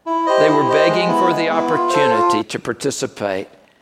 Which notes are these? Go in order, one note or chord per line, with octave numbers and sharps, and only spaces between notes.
E4
G4 C5 D#5
E4
G4 C5 D#5
G#3
B3 E4
G#3
B3 E4
F4
A4 C5
F4